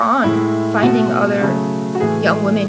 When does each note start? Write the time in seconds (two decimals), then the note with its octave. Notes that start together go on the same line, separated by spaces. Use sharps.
0.24 A2 G#3 E4
0.82 B2 A3 F#4
1.41 C#3 F#3 A3
1.95 F#4
2.00 A2 E3 A3 G#4